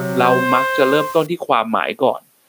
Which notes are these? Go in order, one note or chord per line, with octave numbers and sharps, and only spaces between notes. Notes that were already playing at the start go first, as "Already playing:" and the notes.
Already playing: C3 F#3
C5